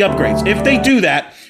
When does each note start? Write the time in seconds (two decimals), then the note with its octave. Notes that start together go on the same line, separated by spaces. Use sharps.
0.07 D2 C3 F#3 E5
0.24 E5
0.41 E5
0.58 D5
0.74 F#5